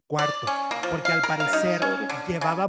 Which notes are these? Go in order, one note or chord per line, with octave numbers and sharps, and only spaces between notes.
D5
C#4
A#3
F3
F5
A#4
F5
D#4
C#4
D3
C#3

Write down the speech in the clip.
cuarto, porque al parecer llevaba